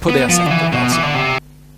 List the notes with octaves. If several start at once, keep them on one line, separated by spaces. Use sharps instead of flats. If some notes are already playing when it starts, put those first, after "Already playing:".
B3
F3
D3
E3
B2
E3
D3
C3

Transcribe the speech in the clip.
på det sättet alltså.